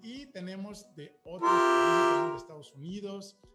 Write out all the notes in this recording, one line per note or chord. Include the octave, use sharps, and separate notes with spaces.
F4 G4 A#4 E5